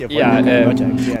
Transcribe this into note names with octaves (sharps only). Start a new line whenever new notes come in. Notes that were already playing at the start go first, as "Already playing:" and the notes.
B2 G#3 C4 E4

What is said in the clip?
ich wollte Ja, erklären.